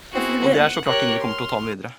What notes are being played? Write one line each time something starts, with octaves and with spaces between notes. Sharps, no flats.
B3 C4 E4 F#4 G#4
F#5
G4 A#4 C#5 F#6
C6 F6